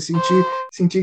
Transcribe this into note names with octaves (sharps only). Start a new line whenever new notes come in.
C5